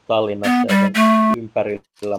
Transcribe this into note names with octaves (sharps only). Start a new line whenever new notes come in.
B3
G3
A3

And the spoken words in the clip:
Tallinnassa ja sen ympärillä,